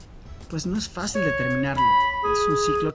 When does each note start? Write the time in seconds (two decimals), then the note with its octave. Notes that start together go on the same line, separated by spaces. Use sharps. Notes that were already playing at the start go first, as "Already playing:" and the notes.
1.15 C#5
1.77 B5
2.24 G#4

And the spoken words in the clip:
Pues no es fácil determinarlo, es un ciclo